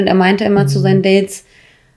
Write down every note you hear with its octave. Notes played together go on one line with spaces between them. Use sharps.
C#3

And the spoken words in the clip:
und er meinte immer zu seinen Dates,